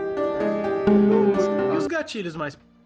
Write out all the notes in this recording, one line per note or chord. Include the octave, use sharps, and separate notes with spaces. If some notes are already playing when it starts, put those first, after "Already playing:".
Already playing: G#3 G4
D4
G#3
G4
C3 G#3
C3
D4
C3